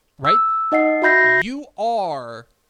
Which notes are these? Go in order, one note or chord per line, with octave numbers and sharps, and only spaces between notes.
E6
D#4 D#5 F#5 C7
F#4 E5 B5 G6 A#6 C7